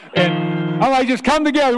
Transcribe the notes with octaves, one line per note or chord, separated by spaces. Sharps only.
D#3 F3